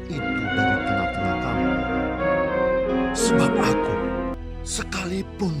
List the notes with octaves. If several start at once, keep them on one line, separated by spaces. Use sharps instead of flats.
D#3 G#3 C4 F5
D#3 F#3 C4 F#5
F#3 C4 F5
D#3 F#3 C#4 F5
D#3 F#3 C4
D#3 F#3 C4
D#3 F#3 C4 C#5
F#3 C4 C5
F#3 C4 G#4
F#3 A#3 C#4 A#4
D#3 G#3 C4 A#4
F3 C4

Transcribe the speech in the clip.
itu dari tengah-tengah kamu? Sebab aku, sekalipun